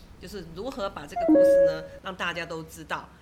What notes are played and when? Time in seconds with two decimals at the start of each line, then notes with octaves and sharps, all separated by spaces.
1.16 F5
1.22 E5
1.29 D#4
1.35 C#5